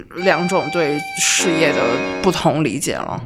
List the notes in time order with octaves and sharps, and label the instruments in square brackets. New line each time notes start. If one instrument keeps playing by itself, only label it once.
[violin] G5 D7
[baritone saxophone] F#2 [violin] D#4 G#5